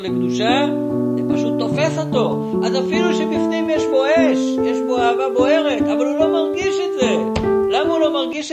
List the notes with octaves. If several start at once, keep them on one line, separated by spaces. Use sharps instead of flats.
B2
D4
B2
D4
D3
A3
F#3
A3
E4
A4
C4
A4
G4
D4
D4
G4
G4
A3
G4
E4